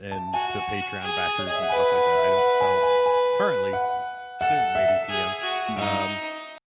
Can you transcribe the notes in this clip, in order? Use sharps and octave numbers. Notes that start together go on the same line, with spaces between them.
A5
F#4 G#5
G#4
C#5
D#5
E5
F#5
B4 G#5
F#5
E5
F#5
G#5
G#5
G#5
F#5
A4 F#5
E5
G#4
F#4
D#4